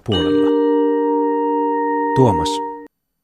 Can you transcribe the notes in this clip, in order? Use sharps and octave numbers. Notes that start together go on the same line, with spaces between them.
D4 G4 A#4 A#5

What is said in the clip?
puolella. Tuomas.